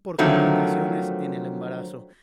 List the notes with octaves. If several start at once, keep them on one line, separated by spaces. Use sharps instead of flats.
D3 D#3 F3 F#3 A3 C4